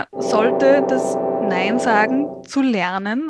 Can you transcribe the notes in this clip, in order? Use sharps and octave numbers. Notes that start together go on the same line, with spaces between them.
E2 G2 C3 F#3 G4 A4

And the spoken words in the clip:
sollte, das Nein sagen zu lernen?